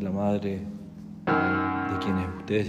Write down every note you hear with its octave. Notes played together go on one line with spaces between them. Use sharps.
F#2 D#3 F6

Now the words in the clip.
la madre de quienes ustedes